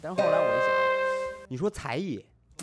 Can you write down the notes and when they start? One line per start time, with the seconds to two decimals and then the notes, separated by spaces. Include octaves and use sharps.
0.18 G3 C5 D#5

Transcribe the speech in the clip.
但是后来我一想，你说才艺，